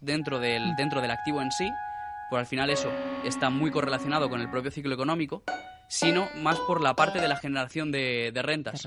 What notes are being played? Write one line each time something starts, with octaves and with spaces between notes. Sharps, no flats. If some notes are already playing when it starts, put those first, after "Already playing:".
F#5 G#5
F#3 C4 C#4 C#5 D#5
F#5
D4
B4
G3
F5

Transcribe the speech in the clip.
dentro del, mm. dentro del activo en sí, por al final eso está muy correlacionado con el propio ciclo económico, sino más por la parte de la generación de, rentas.